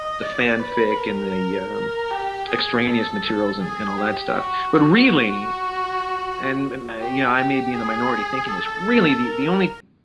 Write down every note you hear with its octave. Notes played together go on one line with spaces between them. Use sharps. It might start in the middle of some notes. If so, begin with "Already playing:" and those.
Already playing: D#5
D5
B4
A#4
A#4
G4
G#4
A4
A4
G#4
G4
F#4
F#4
G4
G4
G#4
A4
A#4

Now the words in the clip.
the fanfic and the um, extraneous materials and, and all that stuff. But really, and uh, you know, I may be in the minority thinking this. Really, the the only